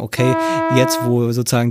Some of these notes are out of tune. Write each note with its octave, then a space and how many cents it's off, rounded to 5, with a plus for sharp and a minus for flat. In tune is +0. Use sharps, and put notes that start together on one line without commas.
E4 -20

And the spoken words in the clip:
okay, jetzt wo sozusagen